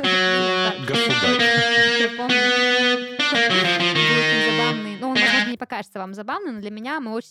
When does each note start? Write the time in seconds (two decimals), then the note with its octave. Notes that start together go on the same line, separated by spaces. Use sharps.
0.04 F#3
0.94 A#3
1.10 D4
1.24 B3
1.39 A#3
2.30 B3
3.19 D4
3.35 A#3
3.50 F#3
3.65 F3
3.80 F3
3.95 D#3
5.16 G#3
5.26 A#3
5.30 G#3